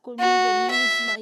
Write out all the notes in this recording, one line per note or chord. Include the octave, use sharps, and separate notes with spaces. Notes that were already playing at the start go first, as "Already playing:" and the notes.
F#4
E5